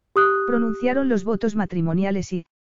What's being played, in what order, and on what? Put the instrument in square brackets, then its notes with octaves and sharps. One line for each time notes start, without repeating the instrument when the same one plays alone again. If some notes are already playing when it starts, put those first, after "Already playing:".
[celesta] G4 D#6 F#6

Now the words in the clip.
Pronunciaron los votos matrimoniales y,